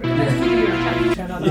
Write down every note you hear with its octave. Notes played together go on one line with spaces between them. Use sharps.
B2 E4
F4
E4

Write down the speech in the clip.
It depends Yeah. if you do your own tax return or not.